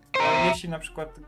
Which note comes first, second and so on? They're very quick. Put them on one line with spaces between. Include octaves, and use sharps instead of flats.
C5 A#5 E5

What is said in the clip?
E, Jeśli na przykład